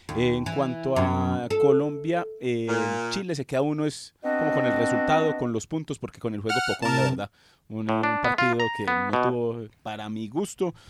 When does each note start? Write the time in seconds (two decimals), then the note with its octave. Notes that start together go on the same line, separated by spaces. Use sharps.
0.09 D#2
0.46 E3
0.96 F#2
1.50 A4
2.67 A#2
4.24 B3 C4 D4 F#4 D#5
6.49 F#5 F6
6.82 C3 A#4 A5
7.89 A2
8.03 D4
8.24 B3
8.38 F4
8.60 A#5
8.88 B3
9.13 B2